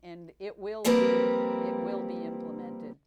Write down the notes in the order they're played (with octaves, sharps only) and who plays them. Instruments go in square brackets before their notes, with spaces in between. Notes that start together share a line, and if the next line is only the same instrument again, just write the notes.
[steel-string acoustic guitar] F3 G3 A#3 C4 A#4 B4